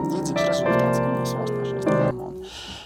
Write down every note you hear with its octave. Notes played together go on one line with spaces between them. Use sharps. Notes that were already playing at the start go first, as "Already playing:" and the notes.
Already playing: F2 D3 G3 C4 E4 A#5
D5 E5
C3 F3 A#3 C5 D5
C3 D#3 G#3 C5 D5